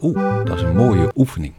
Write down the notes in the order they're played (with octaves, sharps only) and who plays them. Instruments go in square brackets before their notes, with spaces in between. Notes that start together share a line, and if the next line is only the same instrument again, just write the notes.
[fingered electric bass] G3 [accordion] G4 B4
[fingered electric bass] A2
[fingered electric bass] C4 [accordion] A4 C5
[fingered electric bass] A2
[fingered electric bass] G3 [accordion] G4 B4
[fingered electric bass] A2